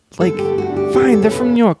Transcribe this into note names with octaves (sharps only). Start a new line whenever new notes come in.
D3 A4
G4
A3
F#4
D4
G4
E2 G4
A4
C#3
B4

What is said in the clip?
like. Fine, they're from New York.